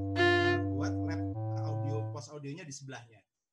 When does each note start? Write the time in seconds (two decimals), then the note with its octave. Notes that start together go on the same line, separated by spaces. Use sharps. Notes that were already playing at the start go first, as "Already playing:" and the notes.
Already playing: G2
0.17 F4
1.34 A2